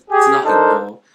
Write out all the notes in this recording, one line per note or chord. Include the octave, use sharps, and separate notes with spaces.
G4 G#4
D4 D#4 A4 A#4 C5